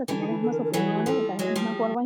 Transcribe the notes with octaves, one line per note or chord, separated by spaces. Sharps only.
D3 E3 C#4
D#4
E4
A4
A#4
A#4
E3 F#3 A4
G#4
G4
F3 G3 A4
F#3 G#3
F3 G3
G#4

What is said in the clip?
a tener las mismas opiniones o también las mismas formas